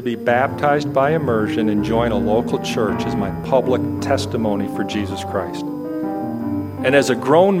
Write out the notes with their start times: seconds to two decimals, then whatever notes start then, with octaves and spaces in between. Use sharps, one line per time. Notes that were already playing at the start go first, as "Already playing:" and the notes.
0.10 A#3
0.28 A2
0.47 F2
0.66 D3
0.84 C#3
1.02 E2
1.21 G#2
1.39 D#3
1.59 A3
1.77 C2
1.96 A#2
2.15 A#3
2.32 E2
2.51 G3
2.70 A#2
2.88 B1
3.07 E2
3.26 E2
3.44 A#3
3.63 G2
3.81 C#3
3.99 G1
4.19 G#3
4.36 D3
4.55 C4
4.74 G3
4.91 F#2
5.11 G3
5.29 F3
5.48 D3
5.67 B3
5.84 D#4
6.03 G3
6.22 A#2
6.41 G2
6.58 D3
6.78 C4
6.95 A3
7.15 B2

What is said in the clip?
be baptized by immersion and join a local church as my public testimony for Jesus Christ. And as a grown